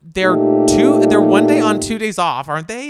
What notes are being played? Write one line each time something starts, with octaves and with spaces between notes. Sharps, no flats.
A#2 A3 D#4 G4